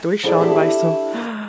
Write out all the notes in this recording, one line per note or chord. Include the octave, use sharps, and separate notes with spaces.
F3 D#4 E4 G#4 A4 D5
D4 E4 G4 A4 E5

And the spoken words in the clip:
durchschauen war ich so,